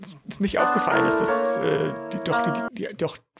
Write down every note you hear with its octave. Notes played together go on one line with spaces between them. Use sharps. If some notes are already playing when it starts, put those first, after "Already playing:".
B3 D4 C5
A3 E4 A#4
A#3 C#5
A#3